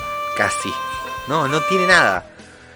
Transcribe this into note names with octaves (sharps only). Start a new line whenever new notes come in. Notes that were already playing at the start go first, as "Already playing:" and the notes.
Already playing: D5
C5
C5
D5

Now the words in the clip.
Casi. No, no tiene nada.